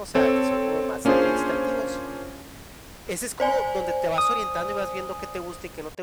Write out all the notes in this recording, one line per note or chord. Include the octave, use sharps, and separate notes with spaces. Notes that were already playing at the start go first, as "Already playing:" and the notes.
C4 A4 C#5
A#3 C#4 D4 F4 G#4 C5
C5 D5 G#5
D#6